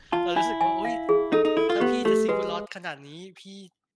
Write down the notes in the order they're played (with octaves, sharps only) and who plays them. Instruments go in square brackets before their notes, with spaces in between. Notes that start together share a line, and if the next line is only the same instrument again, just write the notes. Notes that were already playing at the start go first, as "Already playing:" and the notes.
[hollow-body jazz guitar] F4 [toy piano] A5
[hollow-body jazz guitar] E4 [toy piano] G#5
[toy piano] G#5
F5
G#4
[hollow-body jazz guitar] D#4 [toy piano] A4
[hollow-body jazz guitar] D#4
[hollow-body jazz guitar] E4 [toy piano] A4
[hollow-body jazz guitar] F4
[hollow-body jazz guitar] B3 [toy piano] G4
[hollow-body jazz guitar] A3 [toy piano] G4
[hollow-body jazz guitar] G#3 [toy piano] B4